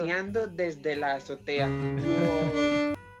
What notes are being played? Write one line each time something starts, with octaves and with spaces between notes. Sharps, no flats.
C#3
D4
D4